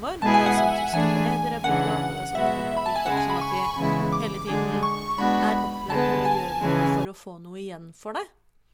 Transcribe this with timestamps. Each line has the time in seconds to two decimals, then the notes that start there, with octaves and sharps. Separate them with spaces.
0.22 B2 G#3 B3 E4 G#4 A5
0.34 G#5
0.46 F#5
0.58 E5
0.93 E3 A3 D4 G#4 G#5
1.64 C#3 E3 G#3 D4 F#5
2.35 B2 G#3 B3 F#4 E5
2.77 B5
2.86 A5
2.96 G#5
3.06 C#3 G#3 C#4 F#5
3.17 G#5
3.30 B5
3.41 C#6
3.77 C#3 E3 G#3 B3 E4
4.12 D6
4.47 D3 G#3 D4 G#4
4.83 C#6
5.18 G#3 B3 D4 F#4 B5
5.89 D3 G#3 B3 A5
6.25 G#5
6.61 C#3 E3 G#3 C#4